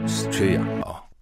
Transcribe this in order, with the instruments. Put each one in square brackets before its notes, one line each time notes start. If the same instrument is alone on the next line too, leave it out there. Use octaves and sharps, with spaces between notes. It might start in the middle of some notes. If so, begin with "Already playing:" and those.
Already playing: [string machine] A2 E3 A3 C#4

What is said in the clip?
缺氧啊。